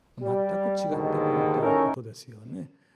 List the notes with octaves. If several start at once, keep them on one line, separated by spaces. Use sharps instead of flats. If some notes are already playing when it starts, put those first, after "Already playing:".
G3
D#2 G#2 B2 D3 D#3
C#4 D#4 E4 A4 A#4